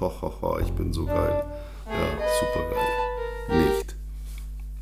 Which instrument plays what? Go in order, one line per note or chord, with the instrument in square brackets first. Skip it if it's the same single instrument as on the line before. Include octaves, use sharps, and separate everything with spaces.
[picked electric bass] F1
[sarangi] D4
[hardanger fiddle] A3 G#4
B4 D#5
B4 A5
A#4
G4 A#4